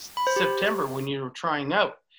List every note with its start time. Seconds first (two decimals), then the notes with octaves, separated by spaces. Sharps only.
0.17 B5
0.27 C5
0.36 G4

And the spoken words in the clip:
September when you were trying out.